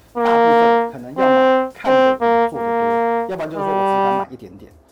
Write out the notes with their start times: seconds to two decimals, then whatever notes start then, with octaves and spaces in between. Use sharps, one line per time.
0.17 A#3
1.18 C4
1.87 C4
2.21 A#3
2.54 A#3
3.57 G3